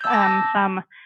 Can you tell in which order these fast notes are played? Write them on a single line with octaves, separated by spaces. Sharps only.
G6 E6 A5 D6 A#6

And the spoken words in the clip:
Um, some